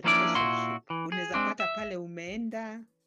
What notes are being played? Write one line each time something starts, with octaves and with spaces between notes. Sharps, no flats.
F3 A#3 C#4 D4 E4 D5
A#2 E4 F#4 C6
E3
G#4
G#3 C4 D4
E5